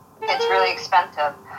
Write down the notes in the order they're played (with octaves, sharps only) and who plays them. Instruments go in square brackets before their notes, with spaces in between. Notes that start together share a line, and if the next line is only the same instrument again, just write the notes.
[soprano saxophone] A4
A5
G5
A#4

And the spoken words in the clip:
gets really expensive.